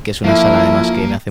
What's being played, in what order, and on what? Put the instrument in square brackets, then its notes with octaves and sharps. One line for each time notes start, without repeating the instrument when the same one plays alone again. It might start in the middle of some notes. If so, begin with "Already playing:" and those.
[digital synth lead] F3 [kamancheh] A3 [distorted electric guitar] A#3 [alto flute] E4